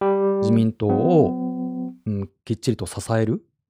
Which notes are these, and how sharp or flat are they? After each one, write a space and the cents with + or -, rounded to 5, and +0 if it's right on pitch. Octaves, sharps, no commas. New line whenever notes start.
G3 +5 G4 +0
F#3 -30 B3 +40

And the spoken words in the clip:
自民党を、うん、きっちりと支える、